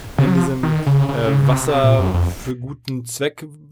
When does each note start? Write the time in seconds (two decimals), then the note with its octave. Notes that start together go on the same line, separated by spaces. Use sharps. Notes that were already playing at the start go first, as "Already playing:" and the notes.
0.18 C#3
0.27 F#3
0.33 F3
0.63 D#3
0.86 C#3
1.09 C#3
1.43 C#3
1.54 C3
1.68 C3
1.84 A#2
1.99 F#2
2.14 F2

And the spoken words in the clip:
in diesem äh, Wasser für guten Zweck